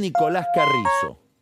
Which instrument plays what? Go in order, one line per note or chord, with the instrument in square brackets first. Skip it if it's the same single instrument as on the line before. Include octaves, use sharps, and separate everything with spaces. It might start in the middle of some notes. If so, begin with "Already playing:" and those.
[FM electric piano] F5
[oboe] C6
[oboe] C#5 [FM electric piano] A#5